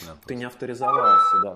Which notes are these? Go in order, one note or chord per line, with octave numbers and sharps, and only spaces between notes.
G#5
D#6
D6
B4
E6